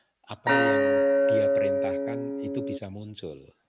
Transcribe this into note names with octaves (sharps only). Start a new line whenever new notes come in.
C#3 A#5